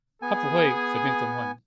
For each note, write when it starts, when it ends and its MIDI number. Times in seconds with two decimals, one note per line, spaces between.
0.22 1.51 59
0.22 1.40 68
0.22 1.51 80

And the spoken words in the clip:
他不会随便更换，